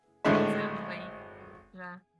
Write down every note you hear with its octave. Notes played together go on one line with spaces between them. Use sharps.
G#1 A2 D3 G#3 E5